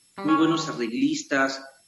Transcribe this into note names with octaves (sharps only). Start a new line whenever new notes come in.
G3
C#4
D#3